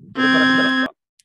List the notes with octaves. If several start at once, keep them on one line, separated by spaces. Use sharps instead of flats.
C4 G#6